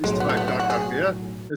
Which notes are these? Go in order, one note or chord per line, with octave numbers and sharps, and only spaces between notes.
B1 A2 F#3 G#3
B3
A3
B3
E4
F#4
G#4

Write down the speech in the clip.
istifa etti arka arkaya. E,